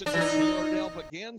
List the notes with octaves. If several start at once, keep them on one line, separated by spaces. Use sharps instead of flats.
D4
E3
D#4